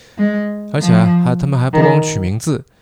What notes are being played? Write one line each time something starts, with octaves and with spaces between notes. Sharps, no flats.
G#3
F3
D#3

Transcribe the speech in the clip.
而且啊，还他们还不光取名字，